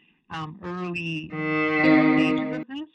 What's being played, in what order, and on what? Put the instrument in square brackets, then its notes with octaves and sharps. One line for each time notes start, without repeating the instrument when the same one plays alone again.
[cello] D#3
[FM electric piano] C4 D#4